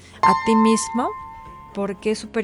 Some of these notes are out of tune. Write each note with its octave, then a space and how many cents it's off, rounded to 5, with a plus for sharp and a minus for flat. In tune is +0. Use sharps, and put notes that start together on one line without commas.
A5 +35 C6 -5